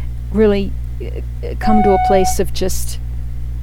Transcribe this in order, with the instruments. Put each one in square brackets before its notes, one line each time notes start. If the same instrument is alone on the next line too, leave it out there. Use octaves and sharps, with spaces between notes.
[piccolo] F#5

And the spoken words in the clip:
really uh, come to a place of just